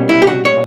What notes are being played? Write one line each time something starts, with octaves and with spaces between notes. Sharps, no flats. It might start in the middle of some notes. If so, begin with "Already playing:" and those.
Already playing: B2 G3 C#4
E4
G4
F#4
C#5